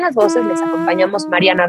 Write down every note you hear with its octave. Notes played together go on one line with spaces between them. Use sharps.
F#4
E4
D#4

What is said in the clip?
las voces les acompañamos Mariana